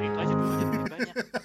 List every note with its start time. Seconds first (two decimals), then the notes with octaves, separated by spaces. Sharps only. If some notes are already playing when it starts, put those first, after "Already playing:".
Already playing: G#2 G#4
0.21 D#3 G#3 C4
0.49 G#2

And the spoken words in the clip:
itu aja dulu jangan banyak-banyak.